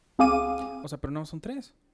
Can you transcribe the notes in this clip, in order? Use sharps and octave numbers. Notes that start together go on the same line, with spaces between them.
C#2 C4 G#4 F5 D6 D#7